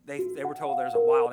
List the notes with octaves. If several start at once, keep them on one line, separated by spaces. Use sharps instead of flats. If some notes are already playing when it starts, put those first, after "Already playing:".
F#4
F#5
F5
A#4